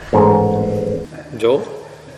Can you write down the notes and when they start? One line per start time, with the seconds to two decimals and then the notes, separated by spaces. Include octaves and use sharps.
0.13 A1 G#2